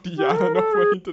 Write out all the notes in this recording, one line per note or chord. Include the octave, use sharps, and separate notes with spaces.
G4
A4
A#4
A4
G#4